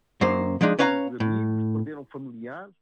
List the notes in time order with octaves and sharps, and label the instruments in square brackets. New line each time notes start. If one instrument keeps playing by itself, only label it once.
[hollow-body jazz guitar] F#2 F#3 A#3 C5
F3 G#3 D4 D#4
C#4 B4 C#5 F5 G#5 A#5
A2